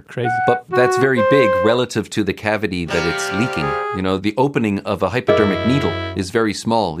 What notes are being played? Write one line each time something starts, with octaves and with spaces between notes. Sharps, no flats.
F#5
F#4
C5
C3 G3 G4 F5
G#4
F#2 E4 G#4 A#4 D#5